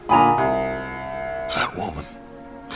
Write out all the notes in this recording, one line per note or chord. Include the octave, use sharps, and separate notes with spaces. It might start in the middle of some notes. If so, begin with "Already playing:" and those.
A#2 D3 D#4 G#5 A#5 B5
C2